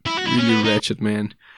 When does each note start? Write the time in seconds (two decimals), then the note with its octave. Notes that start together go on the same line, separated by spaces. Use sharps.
0.06 E4
0.17 F#4
0.27 E4
0.38 C#4
0.49 B3
0.64 D#4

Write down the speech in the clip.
really wretched man,